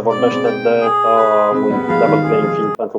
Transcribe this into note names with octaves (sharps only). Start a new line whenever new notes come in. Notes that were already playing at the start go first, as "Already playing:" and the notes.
Already playing: B2
D5
C4
B3
G#3 C4
G5
G#4
B4
G#3 C4 B4
G3 B3
B3
F3 G#3 F5
D#3 G3
G#3 G#4
G3
F3 G#3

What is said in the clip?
vorbește de un level playing field pentru